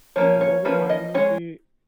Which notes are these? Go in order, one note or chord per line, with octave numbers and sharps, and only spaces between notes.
F3 A#3 C#4 C#5
C#5
F3 A#3 C#4 B4
D#5
G#3 C#4 C#5